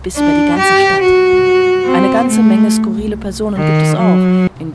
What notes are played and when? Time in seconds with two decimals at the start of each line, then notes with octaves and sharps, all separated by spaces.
0.16 D4
0.58 G4
1.02 F#4
1.85 C4
2.28 A3
3.56 D#3
3.98 F#3